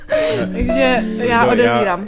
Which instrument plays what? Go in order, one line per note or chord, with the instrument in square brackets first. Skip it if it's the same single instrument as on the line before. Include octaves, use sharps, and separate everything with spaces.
[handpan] D4 [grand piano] D#5
[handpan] F#3
[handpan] F4 [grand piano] E5
[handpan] A3